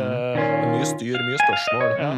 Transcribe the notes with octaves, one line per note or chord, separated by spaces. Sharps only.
D#3 C#4 F4
F5
G#5
F5
D#5
C#5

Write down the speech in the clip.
Eh, Mye styr, mye spørsmål. Ja.